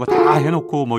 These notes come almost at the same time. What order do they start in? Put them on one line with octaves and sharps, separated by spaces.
G#4 F#4 A4 F4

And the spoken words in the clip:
거다 해놓고 뭐